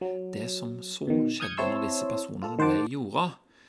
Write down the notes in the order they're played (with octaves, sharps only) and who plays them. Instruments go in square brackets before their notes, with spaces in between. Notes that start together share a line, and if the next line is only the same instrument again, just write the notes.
[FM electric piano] F#3
B2 D#3
D#6 F6 G6 G#6 C#7
C4 E4 C#5 A5 C6 E6
F4 A4
D#3 C5 F#5 A5 D6